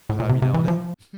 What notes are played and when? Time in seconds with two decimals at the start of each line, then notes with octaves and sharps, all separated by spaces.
0.09 A2
0.20 A#2
0.29 C3
0.42 C3
0.54 E3
0.68 F3